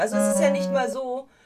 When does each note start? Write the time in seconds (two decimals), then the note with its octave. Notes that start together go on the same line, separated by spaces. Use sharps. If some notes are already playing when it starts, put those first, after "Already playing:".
0.11 G#3 C#5
0.34 G3
0.57 F#3